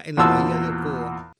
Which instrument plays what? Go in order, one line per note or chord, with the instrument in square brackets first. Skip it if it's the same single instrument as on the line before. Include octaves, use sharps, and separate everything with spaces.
[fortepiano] E2 A#2 F#4 C5 A5 E6